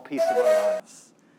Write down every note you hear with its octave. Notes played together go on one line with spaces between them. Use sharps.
E5
F#5
B4
D#5